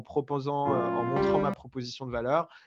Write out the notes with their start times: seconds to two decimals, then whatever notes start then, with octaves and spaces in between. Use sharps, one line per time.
0.65 F#2 A#2 A3 F4
1.16 C#2 G3